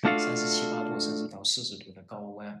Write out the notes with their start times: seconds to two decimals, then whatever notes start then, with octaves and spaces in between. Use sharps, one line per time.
0.05 A3 D4 F4 F#4 A4 F5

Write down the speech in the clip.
三十七八度，甚至到四十度的高温。